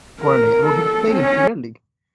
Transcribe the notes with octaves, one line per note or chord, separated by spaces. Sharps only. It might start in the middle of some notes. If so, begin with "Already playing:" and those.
A#4
A4
C#4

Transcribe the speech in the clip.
করে নাই এবং he was playing in Premier League.